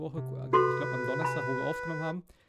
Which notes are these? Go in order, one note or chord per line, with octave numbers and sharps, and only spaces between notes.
C3
F#4 A4 B4 C6
G#5 B5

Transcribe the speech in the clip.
Woche, ich glaube am Donnerstag, wo wir aufgenommen haben.